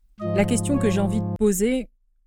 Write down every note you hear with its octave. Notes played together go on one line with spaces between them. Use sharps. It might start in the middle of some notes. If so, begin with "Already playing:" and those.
G#2 F3 D#5
C#5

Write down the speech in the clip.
La question que j'ai envie de poser,